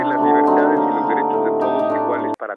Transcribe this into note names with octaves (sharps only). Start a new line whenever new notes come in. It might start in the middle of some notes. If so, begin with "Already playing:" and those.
Already playing: C3 C4 D4
D3 F#3 A3
D3 F#3 A3 C4 D#4
D3 G3 A#3
D3 G3 A#3
A2 A3
A2 A3 D#4 G4
D#4
A2 A3 D4
A2